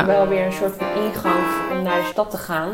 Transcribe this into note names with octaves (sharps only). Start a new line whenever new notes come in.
D#3
E3 F3 G3 C4 D4 F4
G2 C#3 G#3 A3 E4
C4
D#4 C5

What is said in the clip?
ook wel weer een soort van ingang om naar de stad te gaan.